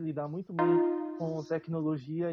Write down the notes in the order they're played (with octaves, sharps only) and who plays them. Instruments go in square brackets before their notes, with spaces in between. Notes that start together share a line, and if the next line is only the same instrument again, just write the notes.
[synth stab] D#4 F4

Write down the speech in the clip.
lidar muito bem com tecnologia